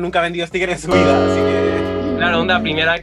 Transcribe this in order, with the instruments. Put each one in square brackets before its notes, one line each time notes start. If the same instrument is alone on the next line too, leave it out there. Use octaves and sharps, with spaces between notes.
[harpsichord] F#2 [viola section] E4 G#4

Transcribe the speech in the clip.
nunca ha vendido stickers en su vida, así que Claro, onda, primera vez